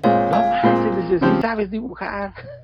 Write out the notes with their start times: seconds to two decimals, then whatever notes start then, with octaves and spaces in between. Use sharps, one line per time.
0.04 A#2 G#3 C4 F4 C5 C#5 F5
0.33 F5 G#5
0.63 A#2 G#3 C4 F4 C5
1.21 C#3 F3 C4 G4 C5